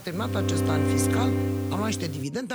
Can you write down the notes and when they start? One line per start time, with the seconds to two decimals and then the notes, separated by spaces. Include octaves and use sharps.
0.12 G2 C4